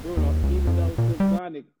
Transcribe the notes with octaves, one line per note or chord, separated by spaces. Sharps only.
D#2
C#2
F2
A#2
G3